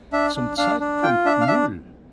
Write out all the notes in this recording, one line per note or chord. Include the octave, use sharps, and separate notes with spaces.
D4 E5
D4
D4 F5
D4
F4 G5
D4 E5
F5
D4 E5